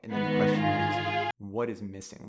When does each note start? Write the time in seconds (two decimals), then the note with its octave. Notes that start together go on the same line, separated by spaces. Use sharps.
0.11 G#2 D#3 B3
0.59 F4 G#4